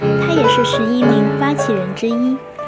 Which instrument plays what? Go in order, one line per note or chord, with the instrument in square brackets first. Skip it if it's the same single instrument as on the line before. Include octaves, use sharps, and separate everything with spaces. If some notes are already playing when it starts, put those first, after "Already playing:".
Already playing: [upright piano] F2 C#3 G#3
[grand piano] A4
B4
C#5
[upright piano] F#2 D3 G#3 C#4 [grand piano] D5
[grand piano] C#5